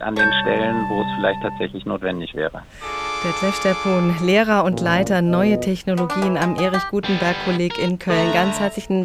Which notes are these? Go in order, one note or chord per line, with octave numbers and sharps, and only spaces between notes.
C3 G3 C#5 A5 G6
D4 F4 G#4 A4 D6
A1 A#2
F2 B2 D#5
B3
D4
E3
G#3
G#4
G4
G3 B3
A#4
D3 A3 A4 E5 A#5